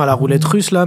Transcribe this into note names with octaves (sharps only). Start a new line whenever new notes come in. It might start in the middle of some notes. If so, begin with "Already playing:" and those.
A#2
D3
D#3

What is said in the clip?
à la roulette russe là,